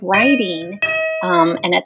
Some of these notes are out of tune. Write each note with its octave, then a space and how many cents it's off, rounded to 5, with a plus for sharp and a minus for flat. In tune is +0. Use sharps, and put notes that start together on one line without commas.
D#5 -10
D#5 +45